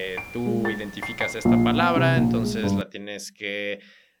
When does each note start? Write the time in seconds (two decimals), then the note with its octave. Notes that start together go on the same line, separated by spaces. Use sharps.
0.17 D7
0.46 G#3
0.65 A6
1.03 C7
1.21 C7
1.45 A#1
1.78 B3
1.96 C3
2.16 A#1
2.43 G#3
2.63 G2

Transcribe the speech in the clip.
tú identificas esta palabra, entonces la tienes que